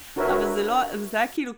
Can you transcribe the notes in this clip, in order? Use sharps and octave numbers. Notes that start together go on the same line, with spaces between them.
D4 F#4 A#4 B4 C#5 E5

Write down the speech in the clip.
אבל זה לא, זה היה כאילו